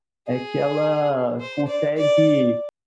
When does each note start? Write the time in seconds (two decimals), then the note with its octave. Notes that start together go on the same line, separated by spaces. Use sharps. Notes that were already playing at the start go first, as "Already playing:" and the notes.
0.28 G#4
1.40 C5
1.68 D5
1.97 D5